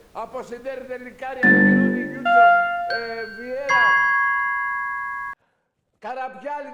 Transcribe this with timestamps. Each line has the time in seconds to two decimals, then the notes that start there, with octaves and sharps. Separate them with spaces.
1.43 G1 A6
2.25 F5
2.90 G6
3.69 B5 C#6 G#6 C7